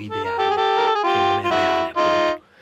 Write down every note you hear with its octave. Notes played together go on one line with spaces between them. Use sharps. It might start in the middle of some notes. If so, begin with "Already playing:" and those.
A4
A#4
G4 A4
G#4
G4 A4
A#4
A4
G#4
F4 G4
F4
E4 F#4
D#4 F4